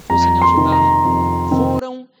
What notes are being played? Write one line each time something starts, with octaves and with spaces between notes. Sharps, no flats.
F2 A#5
C6
C3 D#3 C4 D#4
A#5
F2
C3 D#3 C4 D#4